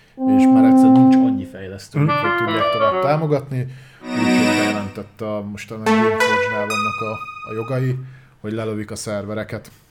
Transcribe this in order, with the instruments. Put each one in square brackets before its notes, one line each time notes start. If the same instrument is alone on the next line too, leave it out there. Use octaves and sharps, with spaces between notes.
[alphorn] C4
[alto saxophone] D4
F4
E3
D5
C#4
F#3
[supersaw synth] F#3 B3 D#4 A#6 D7 E7
A3
B4
D#6